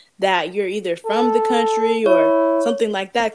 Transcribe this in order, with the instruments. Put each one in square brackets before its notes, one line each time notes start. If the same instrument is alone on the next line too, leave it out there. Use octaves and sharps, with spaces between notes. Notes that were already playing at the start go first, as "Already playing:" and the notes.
[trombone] A4
[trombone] E4 [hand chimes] C#5